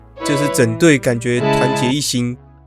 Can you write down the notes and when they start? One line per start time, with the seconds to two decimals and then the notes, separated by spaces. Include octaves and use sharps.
0.19 D#4 E4 B4 C#5
0.51 E3
0.89 G3
1.37 C#3 G#3 E4 A5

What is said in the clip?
就是整队感觉团结一心